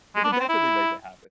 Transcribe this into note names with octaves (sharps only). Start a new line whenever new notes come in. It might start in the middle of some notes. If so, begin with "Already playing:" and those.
G#3
D4
B3
C4
E4